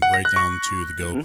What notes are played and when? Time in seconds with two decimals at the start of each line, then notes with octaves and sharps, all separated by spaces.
0.02 F#5
0.14 A#6
0.25 F#6
0.36 C#6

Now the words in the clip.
right down to the Mm-hmm.